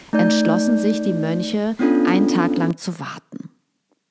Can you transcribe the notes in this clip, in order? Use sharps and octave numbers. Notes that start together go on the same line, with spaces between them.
A3 D#4 D5 G6
B3 C#4 D4 F4 A4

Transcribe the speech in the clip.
entschlossen sich die Mönche, einen Tag lang zu warten.